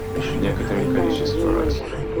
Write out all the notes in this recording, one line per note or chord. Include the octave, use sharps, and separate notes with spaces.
F#2
G3
C4
F#2
G1
C#2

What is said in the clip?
некоторое количество раз,